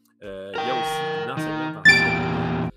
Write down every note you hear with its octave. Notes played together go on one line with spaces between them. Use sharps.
A#4 G5
D#3
E2 A#2 G4 A6 D7